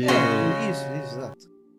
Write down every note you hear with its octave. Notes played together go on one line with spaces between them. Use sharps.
C#3 F#4 D#5 F#5 C6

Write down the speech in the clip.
É, isso, isso, exato.